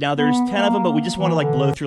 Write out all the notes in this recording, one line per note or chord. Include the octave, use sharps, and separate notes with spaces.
B3
A#3
E3
D3